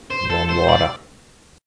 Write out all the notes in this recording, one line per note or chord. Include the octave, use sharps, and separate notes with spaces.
C5
A4
C5
D5